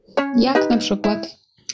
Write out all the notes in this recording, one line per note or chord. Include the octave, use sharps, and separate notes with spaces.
C#4 C#5
D#4 G4 B4
E4